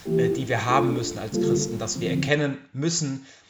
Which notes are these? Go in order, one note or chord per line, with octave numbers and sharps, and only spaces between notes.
E3 A#3 E4 G4
A3 D4 F4 A4
D3 G3 A#3 F4 A4
D3 F3 C4